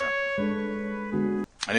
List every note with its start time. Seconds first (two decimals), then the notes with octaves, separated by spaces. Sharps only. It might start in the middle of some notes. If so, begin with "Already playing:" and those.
Already playing: C#5
0.38 G#3 D4 A4 B4
1.13 D3 G#3 B3 D4 F#4 G#4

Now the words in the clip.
him. And